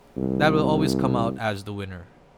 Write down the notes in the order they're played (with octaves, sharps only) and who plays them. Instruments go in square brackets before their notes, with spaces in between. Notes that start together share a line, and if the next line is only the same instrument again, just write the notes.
[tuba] C2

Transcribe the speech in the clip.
that will always come out as the winner.